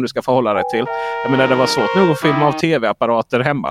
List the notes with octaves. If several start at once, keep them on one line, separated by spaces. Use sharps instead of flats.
B4 G5 G#5
A#4 E5 G5
F2 D#3
C5 C#6 F6
D#3 E4 D6 D#6 A#6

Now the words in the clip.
du ska förhålla dig till. Jag menar det var svårt nog att filma av tv-apparater hemma.